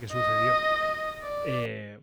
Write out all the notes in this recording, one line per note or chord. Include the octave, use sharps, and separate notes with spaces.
D#5
D5